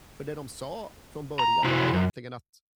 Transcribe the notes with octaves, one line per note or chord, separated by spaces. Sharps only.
A#5
C3 E4 F#4 C5
F#2